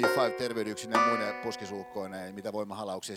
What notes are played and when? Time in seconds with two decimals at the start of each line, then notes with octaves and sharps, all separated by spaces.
0.03 F#4 A#4 C5 F#5
0.95 B3 D5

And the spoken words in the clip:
Five tervehdyksinä ja muina poskisulkkoina, mitä voimahalauksia